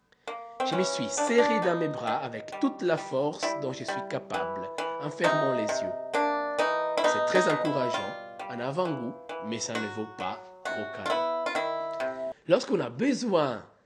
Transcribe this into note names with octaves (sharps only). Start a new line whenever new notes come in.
A#3
C4
E3 C#4
C#3 D4
C#4
D4
B3 D#4
D#3
G3
G3
G3 E4
G3
E3
E3
C3 D#4
C3
A#3 D4
E3 D#4
E4
B2 D#4
D#4
B2
E4
G3 F4
G3
E3
E3
F#3 F#4
F#3
C3 F#4
F4
B3 E4
F4
D#3 E4
C3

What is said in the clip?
Je me suis serré dans mes bras avec toute la force dont je suis capable, en fermant les yeux. C'est très encourageant, un avant-goût, mais ça ne vaut pas gros câlin. Lorsqu'on a besoin